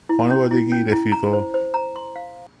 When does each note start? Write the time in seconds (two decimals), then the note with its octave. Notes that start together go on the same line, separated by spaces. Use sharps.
0.09 E4
0.30 C#4
0.51 E4
0.72 C#4
0.92 E4
1.12 A#5
1.33 C5
1.54 C5
1.74 A#5
1.96 C6
2.16 F5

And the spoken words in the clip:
خانوادگی رفیقا.